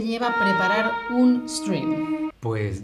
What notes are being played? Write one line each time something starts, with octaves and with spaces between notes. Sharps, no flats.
A#4
D#4